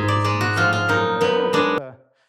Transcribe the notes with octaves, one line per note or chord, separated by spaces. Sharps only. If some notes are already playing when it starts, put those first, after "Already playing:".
Already playing: G#2
D5
G#3 D5
F#4
F3 F4
F4
F#2 D#4
F#2 B3
G#3 D4